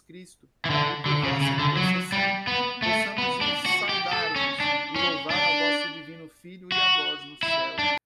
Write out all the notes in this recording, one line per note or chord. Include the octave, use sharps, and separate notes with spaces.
E3
D3
D3
C#3
C#3
D3
F#3
G3
B3
A3
B3
D4
F#4
G4
A4
C#4
D4
C#4
D4
F#4
E4
D4